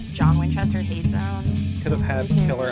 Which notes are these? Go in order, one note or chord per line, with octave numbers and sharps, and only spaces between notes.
E2 D#3 A#3 C#4
F#2 C#3 G#3
F#2 C#3 G#3
F#2 C#3 G#3
F#2 C#3 G#3
D#3 G#3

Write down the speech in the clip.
John Winchester hate zone. Could have had. Killer